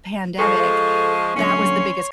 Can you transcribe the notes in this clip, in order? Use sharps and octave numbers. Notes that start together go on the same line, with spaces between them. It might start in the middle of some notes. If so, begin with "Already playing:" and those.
F3 G#3 A4 C5 C#6
A#2 D3 F#3 C#4 C#5 C6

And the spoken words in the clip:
pandemic, that was the biggest